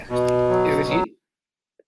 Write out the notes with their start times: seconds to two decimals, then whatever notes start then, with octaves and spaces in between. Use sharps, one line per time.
0.09 B2
0.49 F#3
0.89 F#3